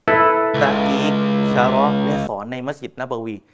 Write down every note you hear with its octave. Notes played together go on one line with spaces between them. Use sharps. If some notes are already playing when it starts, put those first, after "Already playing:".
E4 A4 B4
C#2